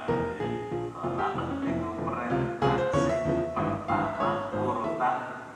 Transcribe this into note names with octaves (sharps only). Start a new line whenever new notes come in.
F1 E2 E3 A#4
A#1 A#2 F3 G#4
A#1 A#2 F3
F1 F2 E3 F4
G4
F1 F2 E3
C#4
C#4
F1 F2 E3 E4
F1 F2 E3
C#2 C3 F3 F4
C#2 C3 F3 G#4
C5
E2 C#3 F3 C#5
E5
E2 C#3 F3
G#1 G2 E3
G#1 G2 E3 F5
E5
E5
G#1 G#2 F3 C#5
G#1 G#2 F3 C5
C#5
E3 E5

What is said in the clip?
ladzi khalaq niku perintah sing pertama urutan